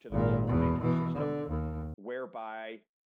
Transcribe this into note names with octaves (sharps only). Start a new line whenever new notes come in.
G#1 A#2
E2 B2
B2 E3
D3
D#2